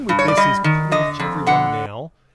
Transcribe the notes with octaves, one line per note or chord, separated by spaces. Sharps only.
G2
C#5
D5
G3 D#5
D#3
D3 D#5
F2
D3 F#5